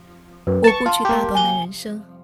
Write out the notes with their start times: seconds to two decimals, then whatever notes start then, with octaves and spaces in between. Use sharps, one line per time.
0.47 F#2 B4
0.64 A5 C#6
0.86 F4 A5 C6
1.05 A#3 G4
1.35 G#5 G7